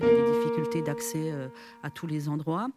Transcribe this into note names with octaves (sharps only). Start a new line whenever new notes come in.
A#3 A#4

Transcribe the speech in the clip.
Il y a des difficultés d'accès à tous les endroits